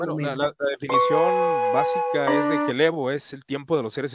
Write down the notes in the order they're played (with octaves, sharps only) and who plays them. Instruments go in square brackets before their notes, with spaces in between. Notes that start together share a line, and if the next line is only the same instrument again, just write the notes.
[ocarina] B4 [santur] C6 C#6
[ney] G#5
[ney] D4 [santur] A#5 B5 D6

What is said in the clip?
momento. La, la, definición básica es de que el Evo es el tiempo de los seres